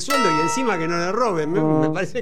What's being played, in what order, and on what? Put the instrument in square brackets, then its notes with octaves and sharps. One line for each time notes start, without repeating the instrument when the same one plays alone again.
[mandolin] A#4 E5
[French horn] D#3